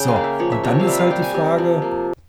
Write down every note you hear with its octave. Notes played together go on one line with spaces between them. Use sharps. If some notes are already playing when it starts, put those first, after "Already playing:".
Already playing: C#3 G5
F5
A#3
E5
F3 C#5
E5
C3 C#5
F5
G3 E5
F5
G3 G5
G#5
C3
F3
A#3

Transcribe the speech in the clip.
So, und dann ist halt die Frage,